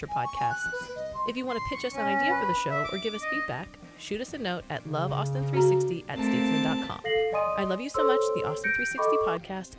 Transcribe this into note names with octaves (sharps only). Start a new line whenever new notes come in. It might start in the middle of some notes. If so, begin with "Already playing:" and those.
G#5
C#6
G#5
F#6
B4
D#5
C6
C6
C#6
C#4
B4
E5
D6
D#5
C#3
F#4 A#5
A3 A#3 C4 A5
A4 F5 A#6 C7 F#7
D5 D#5 G#5 C6 D#6 D#7
A4 C5 C#5 C6 E6
G6 A#6 C#7 D7
A4 D#5 G5 B5 C#6 D6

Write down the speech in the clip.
your podcasts. If you want to pitch us an idea for the show or give us feedback, shoot us a note at loveaustin360 at statesman.com. I Love You So Much, the Austin 360 podcast